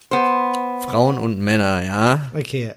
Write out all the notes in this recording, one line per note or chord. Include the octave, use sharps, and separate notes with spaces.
B3 C5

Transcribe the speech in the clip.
Frauen und Männer, ja, Okay.